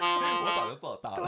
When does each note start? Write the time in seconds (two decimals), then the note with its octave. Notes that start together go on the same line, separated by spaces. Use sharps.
0.01 F3
0.23 F3
0.44 F3